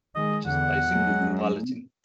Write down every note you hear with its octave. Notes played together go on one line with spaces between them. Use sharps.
D#3 G#3 D#5
E2 D3 F#5
F#3 G#3